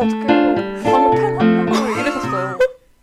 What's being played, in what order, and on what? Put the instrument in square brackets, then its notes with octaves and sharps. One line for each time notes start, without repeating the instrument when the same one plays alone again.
[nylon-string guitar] A3
D4 F4 C5
G3
D4 F4 A4
C3
F3 A3 C4
A3
D4 F4 C5
C3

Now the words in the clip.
어떡해요. 방금 팬 한 명을 잃으셨어요.